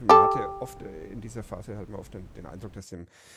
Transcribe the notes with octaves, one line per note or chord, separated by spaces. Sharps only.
G4 A4